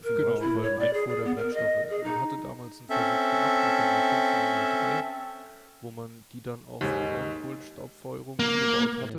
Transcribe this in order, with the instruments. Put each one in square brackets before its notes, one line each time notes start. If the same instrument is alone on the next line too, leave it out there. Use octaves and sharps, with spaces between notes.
[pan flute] A#4
E4
C#5
D5
G#4
G#4
B3
A#4
D#5
G#4
D#4
[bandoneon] C4 C#4 A4 E5
[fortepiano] D#2 G#2 [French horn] D#4
[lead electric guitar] A#3